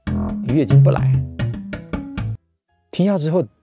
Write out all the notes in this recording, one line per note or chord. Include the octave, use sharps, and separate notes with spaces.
E1
G#3
C#4
C#3
C3
E2
A#2
G3
E3
C#4
A1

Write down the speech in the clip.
你月经不来。停药之后